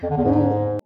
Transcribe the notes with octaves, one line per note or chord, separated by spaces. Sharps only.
F2
D3
E2
G#2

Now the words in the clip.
ну,